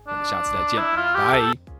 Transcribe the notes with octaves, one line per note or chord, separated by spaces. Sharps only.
D4
E4
F4
G4
A4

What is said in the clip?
我们下次再见，拜。